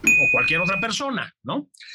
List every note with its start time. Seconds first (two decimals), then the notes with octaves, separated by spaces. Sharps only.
0.07 D#7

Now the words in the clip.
o cualquier otra persona, ¿no?